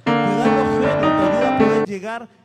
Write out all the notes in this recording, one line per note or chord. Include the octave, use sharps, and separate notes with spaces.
D3 A#3
F2 A3
G1 D4
D#4
G2 D4
C4
D3 A3